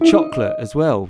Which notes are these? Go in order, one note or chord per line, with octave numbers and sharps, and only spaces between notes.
E4
D#4
D#5